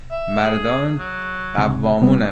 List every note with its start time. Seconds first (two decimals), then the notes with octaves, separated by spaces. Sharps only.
0.10 E5
0.44 G#4
0.99 F#3
1.58 C#2 C3
2.01 C3 G3 B3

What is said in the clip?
مردان قوامونن.